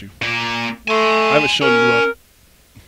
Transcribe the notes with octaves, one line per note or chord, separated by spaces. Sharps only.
A#2 A#3
A3 G#5 C6
C#4 A#4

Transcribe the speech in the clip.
you. I haven't shown you love.